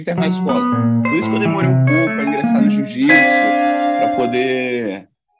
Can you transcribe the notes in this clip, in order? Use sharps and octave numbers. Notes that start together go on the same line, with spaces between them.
F#3
B3
A#2
C5
A2
E3
C3
C#5
A3
G#5
A#3
G#3
C4 D4 F5 G#6 B6 D#7